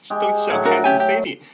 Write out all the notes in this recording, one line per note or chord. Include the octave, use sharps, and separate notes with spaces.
G#3 G4
A2 F#3 C#5
D4 F#4 A#4
C#4 G4 G#5
G4